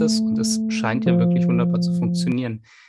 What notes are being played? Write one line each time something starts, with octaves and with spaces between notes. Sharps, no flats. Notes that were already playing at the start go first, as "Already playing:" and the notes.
Already playing: A3
F3